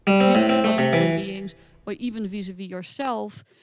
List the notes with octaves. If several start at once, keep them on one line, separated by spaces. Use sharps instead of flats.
G3
C4
A2
C4
A3
C3
E3